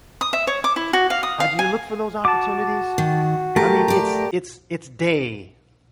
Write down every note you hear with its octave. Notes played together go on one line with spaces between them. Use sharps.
D#6
E5
C#5
D6
E4
F#4
F5
D#6
F5
G#5
F#4 A5 D6
D#3
A3 G4 A#4
G4 D5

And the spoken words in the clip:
Uh, do you look for those opportunities? I mean, it's, it's, it's day,